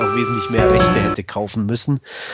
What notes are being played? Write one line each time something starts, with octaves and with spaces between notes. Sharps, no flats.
G4 E6 D7
B1 F#4 C#5 C#6
G2 F3 E6 G#6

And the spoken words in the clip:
auch wesentlich mehr Rechte hätte kaufen müssen.